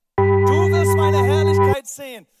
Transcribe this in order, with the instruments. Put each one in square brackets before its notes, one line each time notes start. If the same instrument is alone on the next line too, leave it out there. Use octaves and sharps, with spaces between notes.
[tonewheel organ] G2 G4 B5